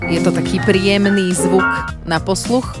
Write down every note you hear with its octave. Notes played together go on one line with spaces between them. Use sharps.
C3 F3 F4 C#7
A#2 A#6
F#6 A6
C4 C#4 G#4 A4
A#5 C#6 E6 F6 G6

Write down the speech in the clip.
Je to taký príjemný zvuk na posluch,